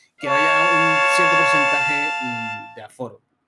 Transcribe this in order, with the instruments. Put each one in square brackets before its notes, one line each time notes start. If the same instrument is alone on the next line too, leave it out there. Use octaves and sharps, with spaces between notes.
[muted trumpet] C#5 [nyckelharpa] F5 A5